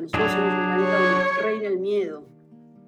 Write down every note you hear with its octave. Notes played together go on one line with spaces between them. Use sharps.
F#3 D4 G#4
C#5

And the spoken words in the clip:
Nosotros somos un planeta donde reina el miedo.